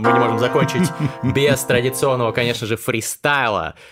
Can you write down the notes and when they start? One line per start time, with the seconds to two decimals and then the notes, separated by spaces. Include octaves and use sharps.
0.04 A#3 C4 E4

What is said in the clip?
мы не можем закончить без традиционного, конечно же, фристайла.